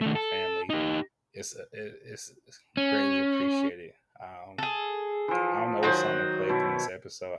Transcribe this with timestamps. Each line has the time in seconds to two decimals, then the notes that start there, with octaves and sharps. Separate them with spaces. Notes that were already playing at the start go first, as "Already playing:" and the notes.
0.01 D#3 A3
0.15 A4
0.70 D#4 G4
2.77 C#4
4.58 G#4 A4
5.28 E3 F3
5.83 D#3 F#3 D#4 F#4 C5
6.49 B2 E4